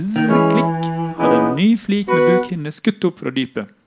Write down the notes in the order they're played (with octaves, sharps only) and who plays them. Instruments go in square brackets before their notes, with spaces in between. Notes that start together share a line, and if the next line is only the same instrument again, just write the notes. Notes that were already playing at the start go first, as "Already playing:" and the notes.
[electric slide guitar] D#3
[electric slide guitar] E3 [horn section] G#3 C#4 E4
[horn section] C#3 E3 B3 D#4
B3 F#4 B4